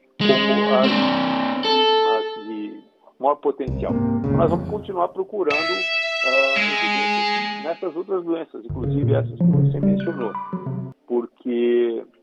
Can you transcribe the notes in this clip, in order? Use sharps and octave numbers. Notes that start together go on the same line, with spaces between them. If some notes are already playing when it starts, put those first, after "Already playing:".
G#3
C4 D4
A4
C2
G#2 C3 A#3
G1 C#2 A#2 C#3
F2
E5
G#3
G1
C#3
A#2
F3
C#3
G3
F#6
D6
B5
F#3
C3